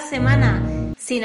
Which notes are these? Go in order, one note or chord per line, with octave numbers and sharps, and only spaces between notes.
B1 A#2 D#3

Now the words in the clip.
semana, sin